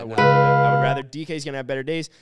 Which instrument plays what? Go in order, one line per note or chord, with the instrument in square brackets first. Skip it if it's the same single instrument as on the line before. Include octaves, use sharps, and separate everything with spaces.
[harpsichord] C#2 [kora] B4 [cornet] F5